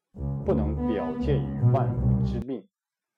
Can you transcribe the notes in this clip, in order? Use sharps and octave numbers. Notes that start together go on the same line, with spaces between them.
C#2
D2
B3
C#2
B2
C2